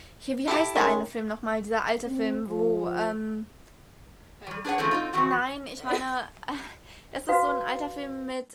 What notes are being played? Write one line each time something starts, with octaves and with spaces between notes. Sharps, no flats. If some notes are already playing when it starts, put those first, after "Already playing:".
E4 G4 A4 A5
D#3 G#3 C#4
C4
F3
E3 G3
D4 G#4 B4 C#5 F#5
A2 C#3 F3 G#3 A3 C4
C4 D#4 F4
C#3 E3 C4 F#4 F#5
F#4 B4 F5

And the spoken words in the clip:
hier, wie heißt der eine Film nochmal? Dieser alte Film, wo, ähm, ja, gibt's viele. Nein, ich meine, das ist so ein alter Film mit